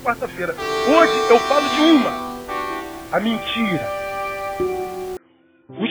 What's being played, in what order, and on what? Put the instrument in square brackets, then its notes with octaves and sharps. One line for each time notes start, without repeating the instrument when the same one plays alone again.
[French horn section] D3 A#3 A4 [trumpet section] E4 F#4 G4
[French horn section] B3
[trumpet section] D4 F#4 G4
[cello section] G4 D5
[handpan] F#4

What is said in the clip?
quarta-feira. Hoje eu falo de uma. A mentira. Os